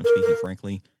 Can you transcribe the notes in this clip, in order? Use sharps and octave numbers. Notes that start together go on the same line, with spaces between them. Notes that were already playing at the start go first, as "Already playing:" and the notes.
A#4
A#4